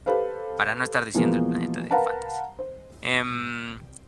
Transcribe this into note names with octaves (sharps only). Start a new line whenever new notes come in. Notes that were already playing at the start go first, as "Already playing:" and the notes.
G4 A4 B4 C5 F5
B2 E3 F3 G#3 A#3 B3
A#4 B4 F5 F#5 A5 A#5
C5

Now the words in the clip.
para no estar diciendo el planeta de Fantasy. Em,